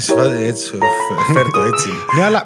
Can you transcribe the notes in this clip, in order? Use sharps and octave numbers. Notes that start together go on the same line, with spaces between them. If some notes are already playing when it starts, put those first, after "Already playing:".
E4 G4 A#4 C#5
F4 A4 C#5 A#5
B5
C6
C#6
F4 G#4 B4 D#6
E6
D6
C6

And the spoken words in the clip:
είναι έτσι. Φέρ το έτσι. ναι, αλλά.